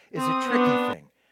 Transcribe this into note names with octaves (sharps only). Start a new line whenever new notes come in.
C4 D#6
B3 D4